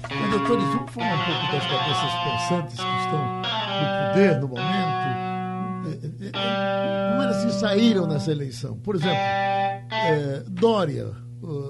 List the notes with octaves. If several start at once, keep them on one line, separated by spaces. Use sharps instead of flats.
C#3
F3
F#3
F3
F#3
F3
F#3
F3
F#3
F3
F#3
F3
F#3
A#3
A3
G#3
G3
F#3
G3
G3
A3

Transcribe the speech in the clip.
Mas, doutores, vamos falar um pouco das cabeças pensantes que estão no poder no momento. É, é, é, como elas se saíram nessa eleição? Por exemplo, é, Dória,